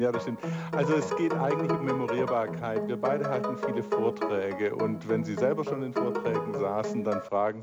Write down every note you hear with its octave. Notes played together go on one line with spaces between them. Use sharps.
F#2 A#4 C#5
E3
E3 A#4
B4
A#4 C#5
F#2
G#4 B4
E3 F#4 A#4
G#4 B4
E3
E4 G#4
B3 G#4 B4
A#4 C#5
F#2
B4 D#5
E2
G#3
G#3 C#5 E5
C#5 E5
G#3
B4 D#5
G#3 A#4 C#5
G#3 G#4 B4
C#4 E4 G#4
C#4
E2 E4
E3
G#3
C#3
G#3 E4 G#4
F#4 A#4
E2
G#4 B4
C#3
G#3
C#5 E5